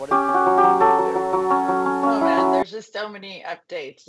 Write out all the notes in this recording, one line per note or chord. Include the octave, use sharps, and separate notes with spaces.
C#4 G4
C#4
F#4
F#3
G4
F#3
F#3 A4
F#3
F#3
F#3
C#4
F#3
C#4
C#4
E4
F#3